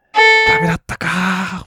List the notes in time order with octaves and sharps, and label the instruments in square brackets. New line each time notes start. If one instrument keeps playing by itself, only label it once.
[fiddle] A4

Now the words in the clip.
ダメだったか。